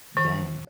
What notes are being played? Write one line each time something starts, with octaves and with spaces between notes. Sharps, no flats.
D#3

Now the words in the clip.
Damn.